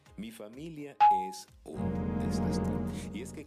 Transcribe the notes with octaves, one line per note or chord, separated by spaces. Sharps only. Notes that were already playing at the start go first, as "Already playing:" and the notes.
G#5
F1 D3 F#3 G#3 A#3